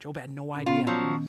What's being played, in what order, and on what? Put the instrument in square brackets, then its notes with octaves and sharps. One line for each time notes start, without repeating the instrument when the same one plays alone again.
[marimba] A#2 C#4 B5
[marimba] B3 C#4 [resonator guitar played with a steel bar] F4
[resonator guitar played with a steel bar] F3 F#3 [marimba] F5 G6
[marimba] D#3 C#4